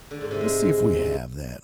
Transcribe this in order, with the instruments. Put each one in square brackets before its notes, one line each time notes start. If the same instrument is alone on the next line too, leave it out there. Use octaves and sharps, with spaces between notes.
[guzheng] D3
G#2
C3
G#3